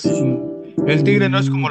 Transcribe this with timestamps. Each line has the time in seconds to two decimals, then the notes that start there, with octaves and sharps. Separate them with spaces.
0.04 E3 G3 D4
0.78 E3 G3 D4